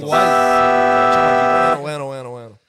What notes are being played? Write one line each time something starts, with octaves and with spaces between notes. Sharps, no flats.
B3 G4 E5 E6